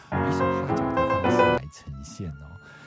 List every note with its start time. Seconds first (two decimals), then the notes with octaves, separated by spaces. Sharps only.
0.12 F#2 C#3 F#3 A#3
0.40 C5
0.69 A2 E3 G#3 C4
0.97 C5
1.10 C5
1.24 A#2 F#3 B3 D4 B4
1.39 B4